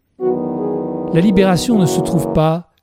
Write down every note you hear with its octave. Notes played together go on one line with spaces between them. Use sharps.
E2 D#3 F#3 B3 F#4
G#4
A#4
F#2 C#3 E3 A#3 C#4 F#4